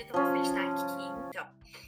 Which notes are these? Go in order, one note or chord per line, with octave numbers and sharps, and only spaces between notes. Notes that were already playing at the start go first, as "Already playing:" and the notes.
F3 C#4